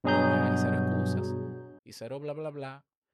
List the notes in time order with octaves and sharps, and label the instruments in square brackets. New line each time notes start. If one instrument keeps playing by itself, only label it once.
[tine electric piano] G2 B2 F#3 G#4 A#5 G6